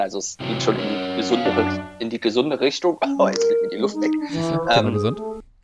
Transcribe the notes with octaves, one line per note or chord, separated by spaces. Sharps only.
C3 E3 F#3
C#4 A#4 C#5
C#5 F5
F#2 D4
C#4
G3
A#4
G#3
D#4
D4
E3
C5
G#4
A3